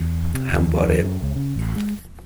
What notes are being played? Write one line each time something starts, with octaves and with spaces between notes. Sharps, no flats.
E2
C3
D#2
D#2
F#2
C#2
C#3
A1
G#3